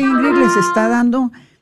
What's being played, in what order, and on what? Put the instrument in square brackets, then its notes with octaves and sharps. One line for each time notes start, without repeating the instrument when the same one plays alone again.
[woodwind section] G4
E4
D#5
A#4
F4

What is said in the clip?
Ingrid les está dando